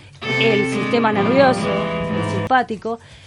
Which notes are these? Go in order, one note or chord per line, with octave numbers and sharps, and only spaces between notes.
C3 A4
G#3 D4
F3 G3 A#3
E3 G#3
G#2 E3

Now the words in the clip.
el sistema nervioso, el simpático.